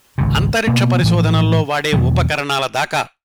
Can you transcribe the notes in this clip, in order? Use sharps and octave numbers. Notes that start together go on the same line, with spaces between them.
G#1 C#2 C3
B2 A#3 B3
A2 E3 F3
E2 B2 D#3 F#3